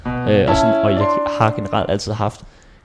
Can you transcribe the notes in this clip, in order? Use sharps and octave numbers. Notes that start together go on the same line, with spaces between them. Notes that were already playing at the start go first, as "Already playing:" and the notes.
B2
C#4 E4 E5 A5
D4 C6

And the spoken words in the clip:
øh, og, sådan, og jeg har generelt altid haft